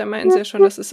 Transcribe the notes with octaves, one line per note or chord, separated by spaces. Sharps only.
F#4
G4